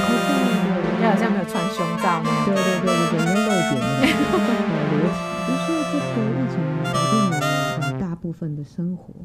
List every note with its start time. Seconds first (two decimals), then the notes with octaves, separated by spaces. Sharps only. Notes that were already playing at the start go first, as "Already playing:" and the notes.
Already playing: F3 G3 D#5 F5
0.37 F#3
0.84 A3
1.53 D5 E5
1.77 C5 D5
1.97 C#5
2.01 A#4 C5
2.24 A#3 C5 D5
2.55 C#5 D#5
2.86 D5 E5
3.10 G#3
3.18 A3 F5
3.26 F#5
3.34 D#5 F5
3.49 E5 F#5
3.75 E5
3.81 D#5 F5
4.12 G#3
4.44 G3
4.75 F3
5.06 D5 E5
6.00 C3
6.84 F5
6.94 C3 D5 E5
7.31 F#5
7.41 D#5 F5
7.82 F5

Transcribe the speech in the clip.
口罩，对，就好像没有穿胸罩那样子。”对对对对对，像露点的感觉，对，裸体。的确，这个疫情改变我们很大部分的生活。